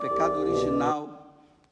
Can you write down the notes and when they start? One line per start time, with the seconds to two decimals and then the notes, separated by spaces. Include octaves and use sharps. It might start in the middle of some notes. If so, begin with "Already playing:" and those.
Already playing: D5
0.09 C2
0.28 C2
0.46 B2 D5
0.65 B2